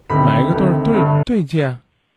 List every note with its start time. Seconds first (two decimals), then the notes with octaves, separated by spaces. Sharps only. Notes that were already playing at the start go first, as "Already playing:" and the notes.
0.10 D2 C3 D#3 B5
0.52 D2 C3 D#3
0.94 G1 G2 D3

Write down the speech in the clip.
买一个对对对戒？